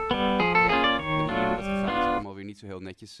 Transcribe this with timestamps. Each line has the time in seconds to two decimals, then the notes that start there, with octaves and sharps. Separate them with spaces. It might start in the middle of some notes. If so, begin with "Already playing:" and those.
Already playing: A4
0.11 G3 B3
0.40 F3 G#4
0.55 A4
0.69 A#3 C#4 F4 G#4
0.84 D5
0.99 D#3 C#5
1.29 F#3 A3 D4 F4
1.58 G3
1.88 B3 D4 F4